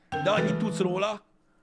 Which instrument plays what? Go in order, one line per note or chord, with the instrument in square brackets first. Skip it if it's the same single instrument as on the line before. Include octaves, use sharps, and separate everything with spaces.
[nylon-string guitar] D3 C4 [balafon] A#4 G5
[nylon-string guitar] E3 G#3 A3 [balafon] F#4 A4 B4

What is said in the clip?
de annyit tudsz róla,